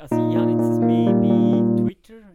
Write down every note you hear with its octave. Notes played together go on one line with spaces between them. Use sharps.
A#2 D#4
A#2
A#2
A#3
G3
A#2
A#2